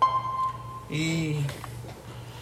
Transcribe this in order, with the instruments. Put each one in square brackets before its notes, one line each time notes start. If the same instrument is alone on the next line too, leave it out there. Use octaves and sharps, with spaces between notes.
[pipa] C6